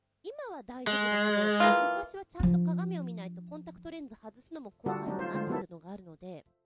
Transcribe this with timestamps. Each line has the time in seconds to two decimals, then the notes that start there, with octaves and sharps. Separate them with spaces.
0.87 G#3
1.60 E3 A#3 F4
2.40 F3 D4
4.86 D3 G3 D4 F4 F#4 A4
5.06 F#3 G3 A3 C4 D4 D#4
5.19 F4 C5
5.34 D3 G#3 F4 C5
5.47 D#3 F#3 B3 E4 A4